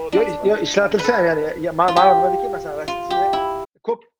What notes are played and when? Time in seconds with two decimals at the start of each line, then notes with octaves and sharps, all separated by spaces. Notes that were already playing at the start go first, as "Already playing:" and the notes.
0.12 D4
0.99 B4
1.04 A4
1.88 F4
1.96 G4
2.88 F4
3.10 G4
3.33 E4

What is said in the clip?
yo'q ishlatilsa ham ya'ni ma'no nimadaki masalan rossiya ko'p